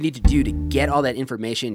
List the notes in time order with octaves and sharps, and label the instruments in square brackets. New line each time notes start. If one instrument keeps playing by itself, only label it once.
[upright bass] D#2 D4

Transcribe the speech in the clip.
need to do to get all that information